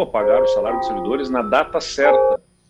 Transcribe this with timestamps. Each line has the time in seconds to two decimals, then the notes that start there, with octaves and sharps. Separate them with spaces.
0.21 G#4 C5 D5 F5 A#5
0.65 F4 F#4 G5 D#6
1.04 G#4
1.41 E6
2.02 G#4 A#4 C5 C#5 G#5 A5